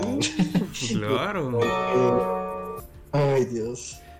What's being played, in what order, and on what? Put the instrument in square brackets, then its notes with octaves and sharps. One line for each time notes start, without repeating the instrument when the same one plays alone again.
[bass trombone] F#3 [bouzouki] A4 A#4 D#5 [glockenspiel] D6 D#7